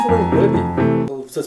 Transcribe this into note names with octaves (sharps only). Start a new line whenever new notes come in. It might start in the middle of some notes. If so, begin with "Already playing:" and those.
Already playing: G#5 A#5
F2
C3 E3 A3
F2
C3 E3 A3